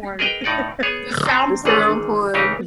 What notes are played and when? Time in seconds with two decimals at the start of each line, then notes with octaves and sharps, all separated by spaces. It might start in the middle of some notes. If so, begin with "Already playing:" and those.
0.19 G#4 A#4 B4 D#5 G5
0.44 A2 D#4 D5 F#5
0.83 B3 G#4 C#5
1.25 C3 C4
1.65 G#1 G#2 E3 F3 G#4 F#5
2.34 C#2 C#3 E3 D#4 G4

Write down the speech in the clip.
porn. The sound The sound porn. porn.